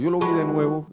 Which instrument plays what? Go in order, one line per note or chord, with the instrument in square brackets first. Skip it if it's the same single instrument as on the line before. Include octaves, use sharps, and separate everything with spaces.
[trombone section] E3 G3 F#4 [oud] G#3 [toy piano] A5 B5 C#6